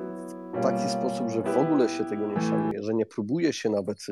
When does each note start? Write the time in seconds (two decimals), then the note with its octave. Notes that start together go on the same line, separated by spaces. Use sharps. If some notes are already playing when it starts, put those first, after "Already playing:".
Already playing: F#3 B3 E4
0.53 B2 G3 A#3 C#4 F4
1.44 B3 E4 G4 B4
2.36 A2 E3 A3